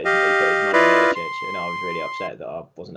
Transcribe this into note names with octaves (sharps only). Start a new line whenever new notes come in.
G4 D#5 F5
E4 F4 B4 D5 D#5 F5
C6